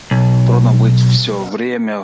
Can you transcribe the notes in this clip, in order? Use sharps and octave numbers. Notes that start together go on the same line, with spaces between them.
B1